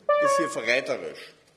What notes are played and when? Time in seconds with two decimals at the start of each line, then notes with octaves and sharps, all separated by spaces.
0.09 D5
0.25 C#5